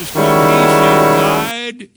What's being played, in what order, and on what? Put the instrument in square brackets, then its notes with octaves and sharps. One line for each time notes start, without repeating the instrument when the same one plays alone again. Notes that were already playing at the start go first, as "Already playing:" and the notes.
[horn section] D#3 G3 G#3 C#4 E4 F#4